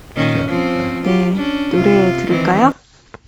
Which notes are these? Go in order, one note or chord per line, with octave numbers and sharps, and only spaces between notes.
A#2 D#3 C#4
F3 C4 C#4
F4 G4
C#4 D4
C3 F4
D#3 E3 C4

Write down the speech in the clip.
그래요. 아유. 네, 노래 들을까요?